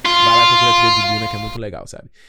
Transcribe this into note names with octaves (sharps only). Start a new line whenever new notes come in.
F4